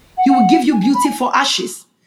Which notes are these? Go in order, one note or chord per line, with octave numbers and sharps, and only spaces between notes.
F#5
F#5
G#5
G#5
B5
G#5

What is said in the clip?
He will give you beauty for ashes.